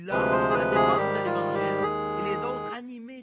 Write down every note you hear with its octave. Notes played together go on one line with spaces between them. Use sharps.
D2 C3 F3 G#3 B4
C5
G#4
B4
G#4
G#2 D#3 G3 G4
F4
G4
D#2 D#3 G#3 G#4